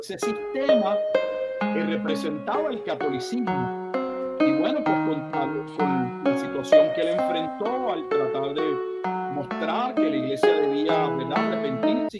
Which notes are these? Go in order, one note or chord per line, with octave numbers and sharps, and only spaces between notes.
G#4
D#5
C5
G#3
C#4
G#4
F#4
F#3
C4
D#4
D#3
D#3
F#3
C#4
D#5
C4
F#4
A4
F#4
F#3
A3
D#4
G#4
E3
A3
D#4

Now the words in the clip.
ese sistema eh, representaba el catolicismo. Y bueno, pues con, con, la situación que él enfrentó al tratar de mostrar que la iglesia debía, ¿verdad?, arrepentirse